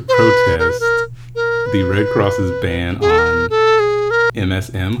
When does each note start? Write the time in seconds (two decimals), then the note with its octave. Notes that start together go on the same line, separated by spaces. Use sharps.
0.09 C5
0.14 B4
0.59 A#4
0.69 B4
0.80 A#4
1.35 A#4
1.66 B4
3.01 G#4
3.10 A4
3.19 A#4
3.50 A4
3.80 G#4
4.11 A#4